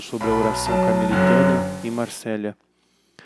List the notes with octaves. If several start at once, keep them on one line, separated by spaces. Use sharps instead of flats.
B1 B2 F#3 B5
B5
B5
A#5
B1 B2 F#3 A5
F#1 F#2 D3 F#3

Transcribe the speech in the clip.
sobre a oração carmelitana em Marsella.